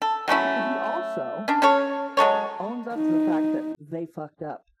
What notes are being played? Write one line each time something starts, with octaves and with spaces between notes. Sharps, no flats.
A4
F#3 A3 C#4 E4
C#4 D4
C#4 A4 C#5
F#3 G#3 A4 C#5
D#4